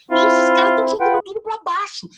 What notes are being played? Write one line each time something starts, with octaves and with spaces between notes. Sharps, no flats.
C4 E4 F4
F4 B4 F#5 G5